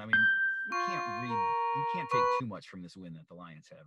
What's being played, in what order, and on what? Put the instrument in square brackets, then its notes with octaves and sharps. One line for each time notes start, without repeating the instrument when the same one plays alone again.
[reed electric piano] G6
[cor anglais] F4 [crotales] C#6
[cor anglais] A#4
[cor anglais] B4 [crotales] C#6